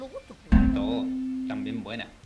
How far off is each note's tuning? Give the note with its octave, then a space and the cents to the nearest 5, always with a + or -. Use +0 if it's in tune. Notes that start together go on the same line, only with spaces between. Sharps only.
C4 -15